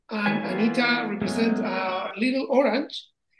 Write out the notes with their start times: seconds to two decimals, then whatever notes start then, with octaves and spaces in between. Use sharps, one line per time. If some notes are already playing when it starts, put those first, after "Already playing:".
0.26 D#3 G3 B4 C#5 G#5
0.43 E3 A#3 B3 F4
1.22 F#3 G#3 A3 B3 C#4
1.65 A#4 B4 C#5
1.89 F#4 C#6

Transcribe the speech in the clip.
And Anita represents a little orange,